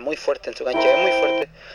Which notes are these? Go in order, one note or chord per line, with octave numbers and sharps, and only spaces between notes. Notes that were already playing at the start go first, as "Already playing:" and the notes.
E4 A#4 C5 G5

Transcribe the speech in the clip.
muy fuerte en su cancha, es muy fuerte.